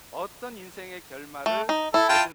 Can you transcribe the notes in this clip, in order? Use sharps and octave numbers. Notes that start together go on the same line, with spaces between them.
A3
D#4
E4 A4
F4 G5 A5